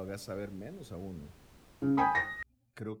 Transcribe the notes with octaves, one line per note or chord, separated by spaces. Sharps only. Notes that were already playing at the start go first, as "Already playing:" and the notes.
C#3
G5 G#5 B5 D#6
A#6